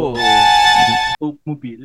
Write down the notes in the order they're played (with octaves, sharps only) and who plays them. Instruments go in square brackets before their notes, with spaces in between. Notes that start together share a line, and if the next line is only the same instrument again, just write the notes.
[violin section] F#5 G#5 A5 A6